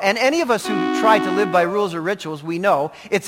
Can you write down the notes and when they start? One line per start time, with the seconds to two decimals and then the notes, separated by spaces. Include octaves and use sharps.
0.65 C4 D#4 F#4
1.54 D5 D6